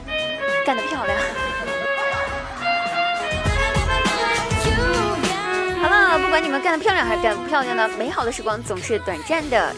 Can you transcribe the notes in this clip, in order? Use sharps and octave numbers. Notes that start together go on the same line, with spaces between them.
D#5
C#5
C5
C#5
C5
C#5
F5
F5
D#5
C#5
C5
A#4
A4
F4
F#4
F4
F#4
F4
F#4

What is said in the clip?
干得漂亮？好了，不管你们干得漂亮还是干不漂亮呢，美好的时光总是短暂的。